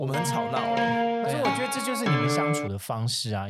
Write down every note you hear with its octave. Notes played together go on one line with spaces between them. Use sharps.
A#3
A#3
A#3
C#4
D3